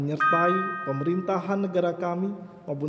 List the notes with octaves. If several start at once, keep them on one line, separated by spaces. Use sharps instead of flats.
D#6 G6 A#6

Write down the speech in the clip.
menyertai pemerintahan negara kami maupun